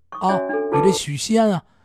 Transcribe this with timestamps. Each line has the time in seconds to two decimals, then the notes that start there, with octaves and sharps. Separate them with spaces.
0.12 C#6 D#6
0.28 C#4 F#4 C#5 E5 G#5
0.49 D4 A4
0.72 F4 A4 B4 A5 D6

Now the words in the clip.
啊！与这许仙啊